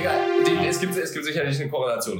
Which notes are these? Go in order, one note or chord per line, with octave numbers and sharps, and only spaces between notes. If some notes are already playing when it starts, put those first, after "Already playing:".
Already playing: F4 G4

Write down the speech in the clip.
Egal, die, Ja. es, gibt, es gibt sicherlich eine Korrelation.